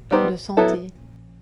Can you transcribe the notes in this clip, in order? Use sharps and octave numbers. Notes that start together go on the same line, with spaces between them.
G3 B3 D#4 G4 C5
F#3 B3 E4 A4